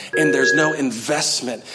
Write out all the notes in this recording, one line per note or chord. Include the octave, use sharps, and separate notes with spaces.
F#4 A#4 C#5 G#6
G#6